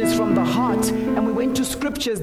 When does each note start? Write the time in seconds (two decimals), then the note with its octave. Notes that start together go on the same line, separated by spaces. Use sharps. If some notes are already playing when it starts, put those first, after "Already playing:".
Already playing: B2 E4 E5
0.30 B2
0.69 A3
1.07 C4